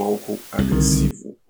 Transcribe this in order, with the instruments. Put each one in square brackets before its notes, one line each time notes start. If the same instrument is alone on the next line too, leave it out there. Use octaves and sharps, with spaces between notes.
[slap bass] C2
[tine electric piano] B1 D3 D#3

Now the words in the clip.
álcool agressivo.